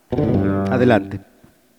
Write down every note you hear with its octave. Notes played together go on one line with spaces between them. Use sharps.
B2
D3
A2
B2
G2